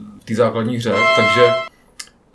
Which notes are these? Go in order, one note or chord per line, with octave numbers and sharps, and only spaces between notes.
E5 C6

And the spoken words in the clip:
v té základní hře, takže